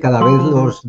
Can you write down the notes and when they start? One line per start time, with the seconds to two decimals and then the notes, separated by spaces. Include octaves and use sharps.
0.20 F#3 A#4 F5 G#5 C6
0.39 F3
0.56 D#3